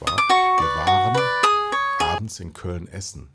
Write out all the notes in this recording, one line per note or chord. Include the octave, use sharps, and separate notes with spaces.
D#6
D6
F#4 C#6
B4 D5
F#4
B4 D5
G#4 D#6
C#5
G#4